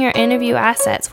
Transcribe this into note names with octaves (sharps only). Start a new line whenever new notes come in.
E3 C#5
E3
C#3
C#3
B3 C#5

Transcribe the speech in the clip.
your interview assets.